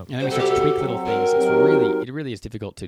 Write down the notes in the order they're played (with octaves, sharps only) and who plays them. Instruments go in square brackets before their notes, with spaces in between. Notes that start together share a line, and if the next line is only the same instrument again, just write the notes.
[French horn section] C3 G3 C4 F#4 [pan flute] C5
[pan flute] A4
G4
A4
[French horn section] F#3 C4 F#4
[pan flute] A#4
[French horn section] F#3 C4 D#4 G4